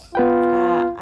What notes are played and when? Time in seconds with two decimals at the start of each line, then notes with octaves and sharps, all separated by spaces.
0.15 B3 F4 B4 G5